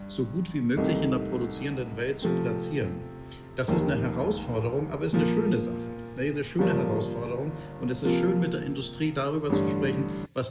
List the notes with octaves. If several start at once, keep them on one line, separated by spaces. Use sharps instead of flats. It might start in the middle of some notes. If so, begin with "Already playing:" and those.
Already playing: G2 G3
C2 C3 D#3 A3 D#4
C3 F3 A3 C4
F1 D#2 D#3
A#2 F3 A#3 F4
G1 G2 F3 A#3
C3 F3 A#3 F4
A1 G2 D3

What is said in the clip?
so gut wie möglich in der produzierenden Welt zu platzieren. Das ist eine Herausforderung, aber es ist eine schöne Sache. Eine schöne Herausforderung. Und es ist schön, mit der Industrie darüber zu sprechen, was